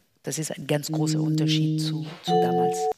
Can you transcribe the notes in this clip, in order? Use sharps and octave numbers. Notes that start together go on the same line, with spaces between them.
D#3
F3 A4 F#5